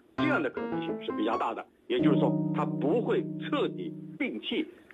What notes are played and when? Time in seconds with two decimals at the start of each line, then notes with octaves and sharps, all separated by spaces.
0.18 C3
0.34 F6
0.57 A#3
0.72 E3
0.89 A3
1.10 C4
1.33 C#6
1.99 D#3 F#3 D4 D#4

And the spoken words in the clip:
这样的可能性是比较大的。也就是说，他不会彻底摒弃